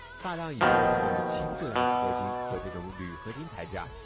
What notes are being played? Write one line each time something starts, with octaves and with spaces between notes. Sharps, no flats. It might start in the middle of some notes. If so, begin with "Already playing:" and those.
D#2 B2 D#3 F3
B2